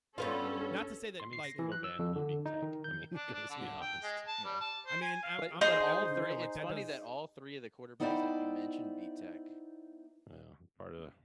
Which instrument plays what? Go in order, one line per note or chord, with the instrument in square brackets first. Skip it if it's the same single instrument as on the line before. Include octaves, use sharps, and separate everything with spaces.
[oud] G2 B3 F4 [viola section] C#4 A4
[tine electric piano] C6
C7
A#6
E3
F#6
E6
F2
D3
D#4
D#3
G6
[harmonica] D4
D4
D3
G5
G#3
A5
G3
A5
C5
G#5
F5
[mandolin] D#4 G#4 C5
[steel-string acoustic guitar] B3 D#4 E4 C5 D5 G5